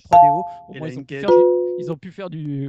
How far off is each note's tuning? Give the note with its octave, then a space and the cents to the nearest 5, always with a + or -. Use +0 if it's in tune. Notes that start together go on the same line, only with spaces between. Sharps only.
F5 +0 A5 -20
F4 +45 B4 +20 A#5 +40